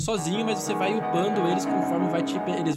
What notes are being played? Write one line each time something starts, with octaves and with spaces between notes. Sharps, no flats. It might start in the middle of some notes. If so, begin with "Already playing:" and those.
E2
D#3 G#3 B3
E2
D#3 G#3 B3
E2
D#3 G#3 B3
E2
D#3 G#3 B3
F#2
C#3 G#3 B3 D#4
F#2
C#3 G#3 B3 D#4
F#2
C#3 G#3 B3 D#4